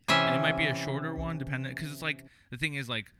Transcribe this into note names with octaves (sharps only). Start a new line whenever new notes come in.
C3 E3 C#4 E5